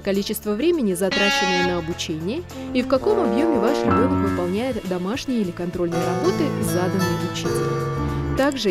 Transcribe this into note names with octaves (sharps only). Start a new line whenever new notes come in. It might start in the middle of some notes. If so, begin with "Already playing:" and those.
C#4
C4
A#2
F#2 E6
B2 F3
A2 E3 A3
E4
E5 A5 B5
C#2 A#3
D2 D4